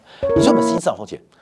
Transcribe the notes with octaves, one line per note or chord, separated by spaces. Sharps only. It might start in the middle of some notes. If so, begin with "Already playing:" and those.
C#5
A#4
E4
A#3